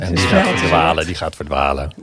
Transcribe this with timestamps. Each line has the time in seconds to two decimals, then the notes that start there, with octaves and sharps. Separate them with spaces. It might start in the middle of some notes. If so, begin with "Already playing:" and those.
0.17 B2
0.26 D#3
0.36 F#2
0.46 A#2
0.55 C3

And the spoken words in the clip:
En Ze die gaat verdwalen, die gaat verdwalen.